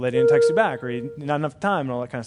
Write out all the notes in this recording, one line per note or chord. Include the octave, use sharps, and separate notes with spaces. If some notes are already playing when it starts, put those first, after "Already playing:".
A#4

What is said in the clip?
They didn't text you back, or you, not enough time, and all that kind of